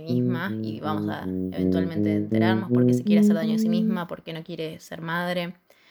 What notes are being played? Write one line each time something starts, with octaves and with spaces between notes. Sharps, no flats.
B2
A2
G#2
F#2
F#2
G#2
A2
B2
G#3
A3